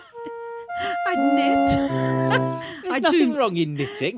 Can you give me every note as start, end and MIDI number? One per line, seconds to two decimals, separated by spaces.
0.14 0.64 70
0.69 1.84 77
1.16 1.87 61
1.89 2.58 48
1.89 2.78 64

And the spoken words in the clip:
I knit. There's I nothing do- wrong in knitting.